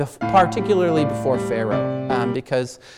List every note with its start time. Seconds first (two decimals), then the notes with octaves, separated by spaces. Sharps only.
0.21 A2 F5
0.59 G3
0.88 F5
0.97 A2 D5
1.34 G3
1.71 C3 D5
2.10 G3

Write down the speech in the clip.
particularly before Pharaoh, um, because